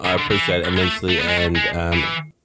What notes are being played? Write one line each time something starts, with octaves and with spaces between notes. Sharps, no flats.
C#3
D3
E3
G#3
A3
A3
B3
G#3
A3
G#3
E3